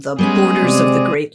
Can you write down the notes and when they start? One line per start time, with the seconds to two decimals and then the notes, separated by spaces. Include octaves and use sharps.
0.18 G3 G#3 B3 C#4 G#4
0.63 C3 C4 D5